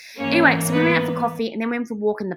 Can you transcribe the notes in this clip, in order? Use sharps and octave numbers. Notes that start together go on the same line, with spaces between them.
G#2 E3 A#3 C#4 C#5
B3 B4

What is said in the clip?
anyway so we went out for coffee and then went for a walk in the